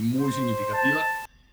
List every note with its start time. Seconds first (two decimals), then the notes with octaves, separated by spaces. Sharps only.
0.19 C5
0.73 A5